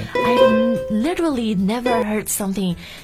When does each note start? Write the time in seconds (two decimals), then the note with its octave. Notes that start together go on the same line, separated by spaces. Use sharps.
0.15 B4
0.37 C5
1.86 B4